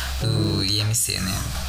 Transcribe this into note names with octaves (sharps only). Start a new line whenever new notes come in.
D3 F#3
E3 G#3